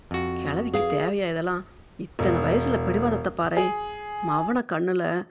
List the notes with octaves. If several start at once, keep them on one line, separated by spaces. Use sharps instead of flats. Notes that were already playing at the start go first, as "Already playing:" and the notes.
F2 F#4
G#4 F5
E1
G#4